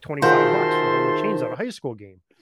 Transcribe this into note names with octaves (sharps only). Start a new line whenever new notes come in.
D#3 F4 F#4 G#4 C5 E5 A5 C6